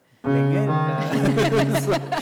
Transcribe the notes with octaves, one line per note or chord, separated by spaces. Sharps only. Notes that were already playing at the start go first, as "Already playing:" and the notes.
C#3
D#3
C#3
C#3